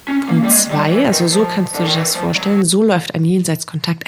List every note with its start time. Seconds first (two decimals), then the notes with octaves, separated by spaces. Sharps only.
0.08 C#4
0.29 A#3
0.44 G3
0.50 G#3
0.71 G3
0.91 E3
1.12 D#3
1.33 F3
1.74 D3
1.85 D#3
1.95 E3
2.15 F3
2.36 F#3